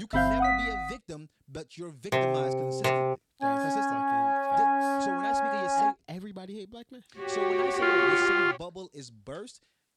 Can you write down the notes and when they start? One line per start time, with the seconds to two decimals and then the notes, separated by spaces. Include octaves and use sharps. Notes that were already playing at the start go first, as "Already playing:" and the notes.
0.13 G1 C4 E5 F5 B5 G6
0.40 F#5 D#6 B6
2.12 C3
2.84 C3
3.42 C#4 G#5
7.18 F#4 G4 C#5
7.82 F4